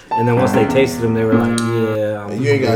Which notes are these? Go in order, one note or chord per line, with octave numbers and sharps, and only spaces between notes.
A5
G1
C#2
E2
A#2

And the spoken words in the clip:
And then once they tasted them, they were like, "Yeah." I'm And you ain't gotta